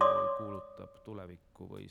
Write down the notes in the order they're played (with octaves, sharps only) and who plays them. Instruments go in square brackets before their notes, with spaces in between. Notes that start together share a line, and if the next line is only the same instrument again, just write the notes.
[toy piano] C#5 D5 C6 D6 D#6